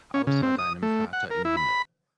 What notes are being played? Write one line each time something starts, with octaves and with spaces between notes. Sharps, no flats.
C#4
C#3
C4
D#6
A3
F#5
A#4
E4
B5